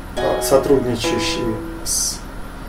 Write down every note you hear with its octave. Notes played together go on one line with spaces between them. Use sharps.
F#4 D#5 G#5
E3